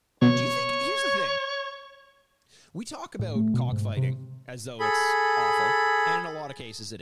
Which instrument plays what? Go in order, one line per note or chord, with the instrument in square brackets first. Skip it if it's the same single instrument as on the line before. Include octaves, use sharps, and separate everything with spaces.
[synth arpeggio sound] B2 [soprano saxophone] C#5
[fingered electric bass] A2
A3
B2
G#2
C3
[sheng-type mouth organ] G#4 A4 B5